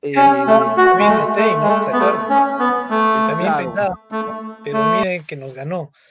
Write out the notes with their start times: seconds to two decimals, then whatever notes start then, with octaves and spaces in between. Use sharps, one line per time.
0.16 C#4
0.47 A3
0.77 F#4
0.99 G#3
1.08 A3
1.38 A3
1.63 G#3
1.69 A3
1.93 B3
1.99 A3
2.29 C#4
2.59 B3
2.90 A3
4.12 A3
4.73 A3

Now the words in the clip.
Eh, también de Stein, ¿no? ¿Se acuerdan? también pensaba, ¿no? Pero miren que nos ganó.